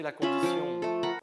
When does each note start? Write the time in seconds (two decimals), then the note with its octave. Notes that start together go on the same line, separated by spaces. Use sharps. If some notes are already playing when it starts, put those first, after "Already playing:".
0.22 C#4 F4 E5 B5
0.43 F3 D6
0.82 A3 A4
1.03 A#4 F#5 B5